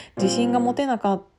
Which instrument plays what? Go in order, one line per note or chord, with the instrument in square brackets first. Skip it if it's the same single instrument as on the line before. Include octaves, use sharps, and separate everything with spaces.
[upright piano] A#2 G3 C4 F4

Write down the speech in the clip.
自信が持てなかっ